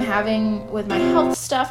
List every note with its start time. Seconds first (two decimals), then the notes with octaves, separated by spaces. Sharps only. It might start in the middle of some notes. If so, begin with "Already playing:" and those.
Already playing: G3 A#3 G#4 C5 E5
0.90 C3 F3 C4 F4 C#5 F5